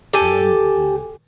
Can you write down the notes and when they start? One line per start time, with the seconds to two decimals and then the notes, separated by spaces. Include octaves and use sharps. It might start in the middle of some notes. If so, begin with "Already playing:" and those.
0.13 G4 A4 G#5